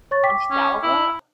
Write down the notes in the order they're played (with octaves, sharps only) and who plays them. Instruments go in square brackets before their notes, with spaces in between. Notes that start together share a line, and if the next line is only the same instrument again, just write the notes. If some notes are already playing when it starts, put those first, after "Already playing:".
[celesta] C#5 C#6 A6
G5 D6 B6
[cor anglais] C#4
E4